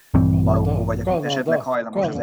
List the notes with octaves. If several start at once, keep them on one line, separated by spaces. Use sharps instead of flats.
A#1 G2 E3 C4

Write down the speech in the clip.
Marokkó, vagy akik esetleg hajlamos Kanada.